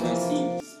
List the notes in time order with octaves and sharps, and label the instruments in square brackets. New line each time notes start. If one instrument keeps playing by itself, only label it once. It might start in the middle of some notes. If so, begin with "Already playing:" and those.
Already playing: [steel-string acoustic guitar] C3 F3 A#3 [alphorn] E3